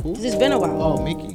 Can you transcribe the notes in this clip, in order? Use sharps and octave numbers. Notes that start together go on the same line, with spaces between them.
G2 D#3 G3 D#4